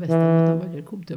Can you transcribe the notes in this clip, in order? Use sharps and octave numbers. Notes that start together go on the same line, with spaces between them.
E3